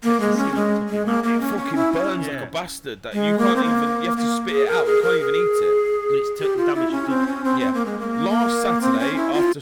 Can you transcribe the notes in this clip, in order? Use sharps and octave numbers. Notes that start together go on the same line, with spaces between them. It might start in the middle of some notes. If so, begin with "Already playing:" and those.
A#3
G#3
C#4
G#3
G#3
A#3
A#3
C#4
C#4
E4
C#4
G#3
A#3
C4
A#3
A#3
G#4
A#4
G#4
A#4
G#4
G4
F4
E4
C#4
C4
C#4
C4
C4
A#3
G#3
A#3
A#3
C4
C#4
E4
F4